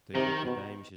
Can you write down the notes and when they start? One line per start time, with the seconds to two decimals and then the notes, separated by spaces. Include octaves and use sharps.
0.15 C3 D#3
0.44 B2